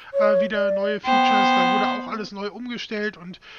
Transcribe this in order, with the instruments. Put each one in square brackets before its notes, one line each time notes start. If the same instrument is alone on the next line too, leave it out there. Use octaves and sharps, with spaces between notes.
[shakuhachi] C#5
D5
[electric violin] B3 C5 [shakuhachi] G5